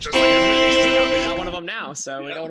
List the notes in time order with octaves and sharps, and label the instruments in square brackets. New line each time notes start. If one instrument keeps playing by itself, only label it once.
[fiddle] C4 E4